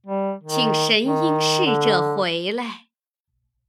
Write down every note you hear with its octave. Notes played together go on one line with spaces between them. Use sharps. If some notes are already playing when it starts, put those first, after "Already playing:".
G3
D#3
D#3
D3